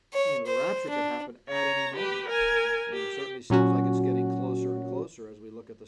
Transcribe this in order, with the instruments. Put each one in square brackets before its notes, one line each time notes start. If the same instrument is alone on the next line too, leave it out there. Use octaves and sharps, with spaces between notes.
[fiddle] C#5
C5
D4
[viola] C#5 A#5
G4 B4
A#4 G#5
G4
[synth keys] A#2 F#3 C#4 F#4